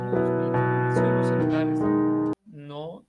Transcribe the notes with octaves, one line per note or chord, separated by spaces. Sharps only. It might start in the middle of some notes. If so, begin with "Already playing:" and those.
Already playing: B2
F#3 B3 E4
B2
F#3 B3 E4
D#3
G#3 D#4